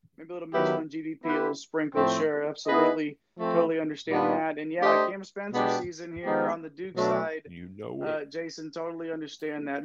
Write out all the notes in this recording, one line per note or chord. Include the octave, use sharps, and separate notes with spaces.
D#3 F#3 B3 E4 G4
B3 E4 G4 B4
A2 F3 A3 C4
B3 E4 G#4 B4 D#5
F3 A3 C4
A#2 G3 B3 D4 F4
A3 D4 G4 C5 D#5
B2 G#3 B3 D4 G4
D#3 G#3 B3 D#4 G4
B2 F#3 A3 D4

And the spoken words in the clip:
maybe a little Mitchell and GDP, a little sprinkle. Sure, absolutely, totally understand that. And yeah, Cam Spencer season here on the Duke side. You know uh, Jason, totally understand that.